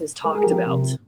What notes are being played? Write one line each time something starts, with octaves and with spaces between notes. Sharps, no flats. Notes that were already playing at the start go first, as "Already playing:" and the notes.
G#3 A#4
G#4
F3 G4 A#4
C3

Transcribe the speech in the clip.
is talked about